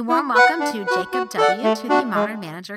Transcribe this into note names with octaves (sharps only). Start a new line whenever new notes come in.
E4
B4 F#5
D4
F#4 B4
F#4
A4 D5 F#5
A3
D4 F#4
G#3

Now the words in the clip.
warm welcome to Jacob W. to the Modern Manager